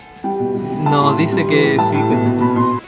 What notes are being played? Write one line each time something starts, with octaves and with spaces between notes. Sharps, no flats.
G3 G5
B2
G3
G3
G3 A5
A2 C6
G3
G3
E3
A2
G3 A5
A2
B2
B2
B2 B5
B2 C6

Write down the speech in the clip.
No, dice que sí, que se escucha.